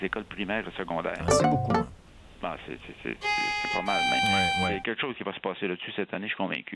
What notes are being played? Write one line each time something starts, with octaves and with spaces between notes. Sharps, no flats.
G1 C4 A4 D5
A#3 D4 C5 F#5
G#2 C3
F3 A#3 A4
G#4
G5